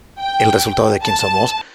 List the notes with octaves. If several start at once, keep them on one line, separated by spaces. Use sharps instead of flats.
G5
A5